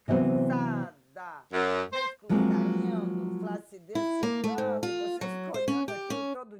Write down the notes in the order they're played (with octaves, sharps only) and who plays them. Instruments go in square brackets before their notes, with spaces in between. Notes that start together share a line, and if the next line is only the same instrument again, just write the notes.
[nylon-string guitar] C3 E3 F#3 B3 C4
[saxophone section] F#2
C5
[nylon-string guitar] F3 F#3 G#3 A#3 C4
[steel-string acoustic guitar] E4
A#3
A3
G#2
F4
F#3
C5
C#4
G4
C#4